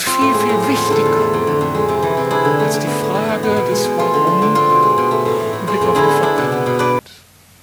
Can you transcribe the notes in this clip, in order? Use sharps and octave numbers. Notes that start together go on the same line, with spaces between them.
C4 F4
A2
G#3
A2
F3 F4
E2
D3 F4 A4
E2
A3
F2
D3
F2
G#3
C3
E3
C3
D4 E4 G#4
D3
A3
D3
B3
A2
E3
A2
B3
B2
G#3
B2
A3 F4
D3
F3
D3
C4 F4
B2
G#3
B2
A3
A2
E3
A2
G#3 F4
F2
D3 E4 G#4
B3
D4 E4
B2
B3
B2
D4 B4 D5